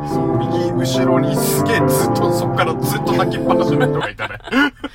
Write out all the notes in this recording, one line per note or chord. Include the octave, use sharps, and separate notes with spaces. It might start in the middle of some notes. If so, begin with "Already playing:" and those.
Already playing: D2
C3 E3 G3
A#2
F3 A#3
C3
G3 C4 E4
D3
G3 A#3
G2
D3 G3 C4
A#2
F3 A#3
C2
A#2 G3
D2
C3 F3 A3
A2
F3 A3 C4
D3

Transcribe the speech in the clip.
そう、右後ろにすげえずっと、そっからずっと泣きっぱなしの人がいたね。